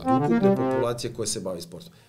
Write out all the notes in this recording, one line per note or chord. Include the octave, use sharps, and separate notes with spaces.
C4
D3
A#3
G3
C3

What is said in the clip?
Od ukupne populacije koje se bavi sportom.